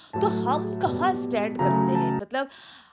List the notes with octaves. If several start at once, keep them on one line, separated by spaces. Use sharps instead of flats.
A2 F#3 A3 A5
B2 G3
C#3 F#3 A3 A#5
A5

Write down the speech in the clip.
تو ہم کہاں اسٹینڈ کرتے ہیں؟ مطلب